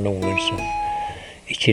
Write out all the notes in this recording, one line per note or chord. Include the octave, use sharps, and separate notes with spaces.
E4
G#5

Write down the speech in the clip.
noen som ikke